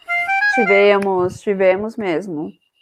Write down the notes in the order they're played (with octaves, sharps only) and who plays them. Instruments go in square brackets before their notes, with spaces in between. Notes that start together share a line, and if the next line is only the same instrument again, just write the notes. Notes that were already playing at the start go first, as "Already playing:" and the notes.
[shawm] F5
G5
G#5
G5
F5